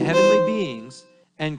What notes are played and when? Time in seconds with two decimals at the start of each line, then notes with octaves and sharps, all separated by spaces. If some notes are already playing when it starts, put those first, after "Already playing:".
Already playing: E3 G3 B3 D#4 F#4
0.13 C5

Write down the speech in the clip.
heavenly beings and